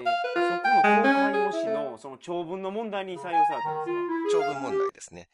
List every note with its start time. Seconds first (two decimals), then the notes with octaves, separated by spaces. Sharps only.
0.06 F5
0.24 B4
0.36 F4
0.64 G5
0.84 G#3
1.04 C#4
1.33 G#4
1.53 E4
1.66 A3
3.15 C#3
3.33 G#5
3.51 A#5
3.64 D#3
3.87 F4
4.08 E4
4.25 G#4
4.39 F5
4.53 C#4
4.70 G4